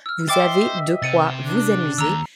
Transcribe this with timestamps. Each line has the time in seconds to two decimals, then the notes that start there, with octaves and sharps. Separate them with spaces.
0.06 E6 F6
0.29 C5 D#5 E5 G5 D6 A6
1.02 C3 A6 C#7 D#7
1.43 D4
1.98 D#2 A#5 E6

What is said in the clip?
vous avez de quoi vous amuser.